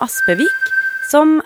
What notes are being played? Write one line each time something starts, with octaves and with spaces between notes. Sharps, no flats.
G6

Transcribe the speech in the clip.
Aspevik, som